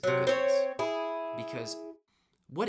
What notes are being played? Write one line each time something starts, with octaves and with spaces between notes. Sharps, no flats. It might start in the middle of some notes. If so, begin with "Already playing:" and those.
C3 F#3
C4 C#5
E4 G#4